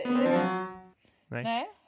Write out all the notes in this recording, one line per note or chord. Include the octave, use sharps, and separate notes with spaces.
B3
C4
F3
F#3